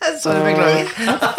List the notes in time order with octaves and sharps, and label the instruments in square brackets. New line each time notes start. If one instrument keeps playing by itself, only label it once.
[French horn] D#3